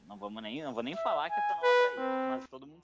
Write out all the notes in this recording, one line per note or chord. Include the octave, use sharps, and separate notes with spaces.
E5
G#5
B4
C4